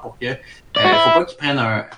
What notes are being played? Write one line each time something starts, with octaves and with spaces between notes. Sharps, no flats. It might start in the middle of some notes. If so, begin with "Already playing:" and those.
D5
F#4
E4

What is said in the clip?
pour que euh, faut pas qu'ils prennent un.